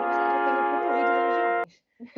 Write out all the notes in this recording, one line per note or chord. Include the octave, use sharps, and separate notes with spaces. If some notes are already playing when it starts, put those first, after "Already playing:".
Already playing: A#3 C#4 F4 G#4
C4 F4 A#4 F5